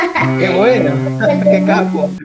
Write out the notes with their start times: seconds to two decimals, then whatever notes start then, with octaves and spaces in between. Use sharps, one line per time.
0.19 C3
1.24 F#3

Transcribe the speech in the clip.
¡Qué bueno! ¡Qué capo!